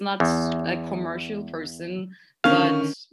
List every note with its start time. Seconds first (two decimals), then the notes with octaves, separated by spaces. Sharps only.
0.20 E2
2.44 D3 D#3 C#4 F5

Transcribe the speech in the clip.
not a commercial person, but